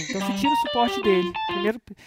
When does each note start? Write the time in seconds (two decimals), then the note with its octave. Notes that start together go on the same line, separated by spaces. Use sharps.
0.21 G3
0.45 A#5
0.67 D5
0.87 G4
1.04 F4
1.36 A5
1.49 F4